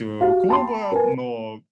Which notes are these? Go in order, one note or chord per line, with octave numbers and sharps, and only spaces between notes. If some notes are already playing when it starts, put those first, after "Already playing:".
F#4 G4 F5
G5 A5 B5 C6
A#4 B4 G#5